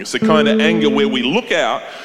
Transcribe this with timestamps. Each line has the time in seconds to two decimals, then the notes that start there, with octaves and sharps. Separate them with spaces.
0.22 A3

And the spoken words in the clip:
It's the kind of anger where we look out